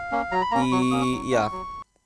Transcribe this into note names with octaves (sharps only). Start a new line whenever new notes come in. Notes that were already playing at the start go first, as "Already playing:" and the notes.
Already playing: F5
A#3 C#4
F#3 A#5
B5
A#3 C#4 A#5
B5
F#3 C#6
C#6
A#3 C#4 D#6
C#6
F#3
A#3 C#4
F#3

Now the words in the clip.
E yeah,